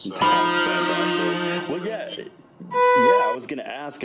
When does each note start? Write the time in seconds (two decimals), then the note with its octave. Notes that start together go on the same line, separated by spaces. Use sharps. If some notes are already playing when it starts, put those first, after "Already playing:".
0.22 F3 D#4 B5
2.73 B4